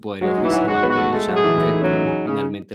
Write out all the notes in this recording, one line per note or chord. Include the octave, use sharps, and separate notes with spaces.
F#3 G#3 F#4
D#4
E3
F#3 F#4
G#3 F#4 G#4
B3 B4
F#4
A3 A4
G#3 A3 G#4
F#3 F#4
G#4
E3 E4
E3 A3 E4
D#4
F#3 C#4
D#4
C#3
C#3